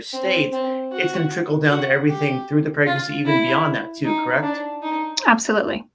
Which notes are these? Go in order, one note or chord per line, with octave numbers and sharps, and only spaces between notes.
C4
C4
F#4
F#4
G4
F4
E4
D#4
D4
D#4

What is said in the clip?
state, it's going to trickle down to everything through the pregnancy, even beyond that too. Correct? Absolutely.